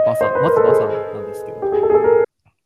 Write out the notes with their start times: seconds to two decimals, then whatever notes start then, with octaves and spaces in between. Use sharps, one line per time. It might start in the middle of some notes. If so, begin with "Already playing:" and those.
Already playing: D#5
0.21 C5
0.35 B4
0.46 A#4
0.56 A4
0.67 G#4
1.62 G4
1.72 G#4
1.83 A4
1.90 G#4
1.94 A4
2.04 A#4